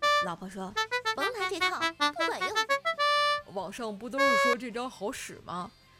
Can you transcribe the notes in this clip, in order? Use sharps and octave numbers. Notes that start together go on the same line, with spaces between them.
D5
A4
B4
A4
G4
F#4
F#4
E4
D4
E4
F#4
A4
C#5
E5
D5
C#5